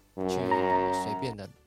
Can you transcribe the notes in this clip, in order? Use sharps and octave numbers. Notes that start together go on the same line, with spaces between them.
F#2
A#5